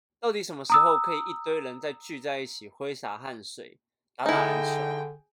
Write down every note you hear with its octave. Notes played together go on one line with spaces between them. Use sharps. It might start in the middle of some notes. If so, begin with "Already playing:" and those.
A#5 D#6 E6
D3 D#4 E4 G#4 G5